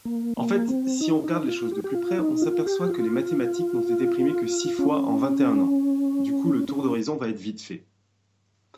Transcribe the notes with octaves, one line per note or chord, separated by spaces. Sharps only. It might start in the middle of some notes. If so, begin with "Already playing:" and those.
A#3
A#3
C4
D#4
D#4
F4
G4
G4
F4
D#4
F4
G4
F4
C#4
C#4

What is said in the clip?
En fait, si on regarde les choses de plus près, on s'aperçoit que les mathématiques n'ont été primées que 6 fois en 21 ans. Du coup, le tour d'horizon va être vite fait.